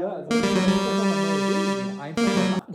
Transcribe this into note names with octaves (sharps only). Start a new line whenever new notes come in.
A#3
G3
F#3
G3
A#3
G3
F#3